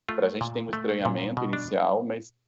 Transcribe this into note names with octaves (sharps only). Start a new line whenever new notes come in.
A3 F4
A#2
A3
A#2
B2
D4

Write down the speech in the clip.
Para a gente tem um estranhamento inicial, mas